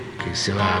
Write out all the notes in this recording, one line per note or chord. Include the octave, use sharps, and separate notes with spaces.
A#2
G#3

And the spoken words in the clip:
que se va a